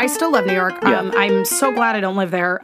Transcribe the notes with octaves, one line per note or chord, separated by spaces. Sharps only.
D4
A4
B4
G4
F4
A4
A#4
A#4
F4
G#4
G5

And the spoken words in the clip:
I still love New York. Yeah. Um, I'm so glad I don't live there.